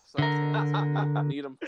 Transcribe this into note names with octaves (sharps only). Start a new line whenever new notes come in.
D3 A#4